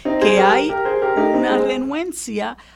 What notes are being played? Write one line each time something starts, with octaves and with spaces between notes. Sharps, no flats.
C4 D#4
G#4 C5
G4 A#4
G4 A#4
G#4 C5
G4 A#4
D#4 G4
C4 D#4
G#3 C4